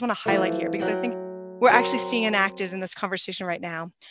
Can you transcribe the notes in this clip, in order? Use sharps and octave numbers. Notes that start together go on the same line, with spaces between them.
E3 F3 A3
F#3 F#5 G5
F#3 C4 A#4